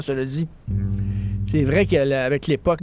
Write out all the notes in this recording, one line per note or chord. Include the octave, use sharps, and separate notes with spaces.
A1 G2